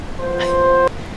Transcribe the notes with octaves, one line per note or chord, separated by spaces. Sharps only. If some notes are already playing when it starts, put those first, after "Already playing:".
F3 B3 F4 C5